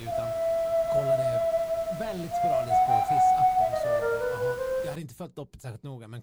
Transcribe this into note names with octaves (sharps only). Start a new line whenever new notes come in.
F5
E5
F5
E5
F#5
G5
F#5
E5
D#5
D5
A#4
B4
B4
C5